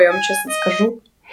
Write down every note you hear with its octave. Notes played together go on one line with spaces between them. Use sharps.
G#5
D#5